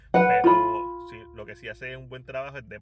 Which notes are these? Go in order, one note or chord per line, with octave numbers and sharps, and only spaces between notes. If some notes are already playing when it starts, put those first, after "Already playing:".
B4 F#5
F4 B5